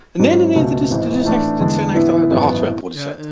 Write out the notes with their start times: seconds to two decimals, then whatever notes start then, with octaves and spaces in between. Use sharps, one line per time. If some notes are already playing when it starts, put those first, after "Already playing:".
0.19 G#2 F#3 C#4
0.55 C#2 B2 A3
0.90 G#1 G#2 E3
1.25 A2 E3 A3 D4
1.60 E2 D3 G#3 D4
1.94 A2 E3 B3 E4
2.30 G#1 F#2 E3 B3
2.66 A2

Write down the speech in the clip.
Nee, nee, nee, dit, is, dit, is echt, dit zijn echt de de hardwareproducenten.